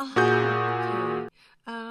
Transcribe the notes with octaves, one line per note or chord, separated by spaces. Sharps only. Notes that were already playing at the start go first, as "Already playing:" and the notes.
A#2 F#4 G#4 G6